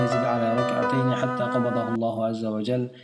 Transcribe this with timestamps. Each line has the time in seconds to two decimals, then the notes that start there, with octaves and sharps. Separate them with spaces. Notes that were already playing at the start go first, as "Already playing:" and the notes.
Already playing: B3 F4 D5
0.12 E5
0.58 D5
0.82 B4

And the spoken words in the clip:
يزد على ركعتين حتى قبضه الله عز وجل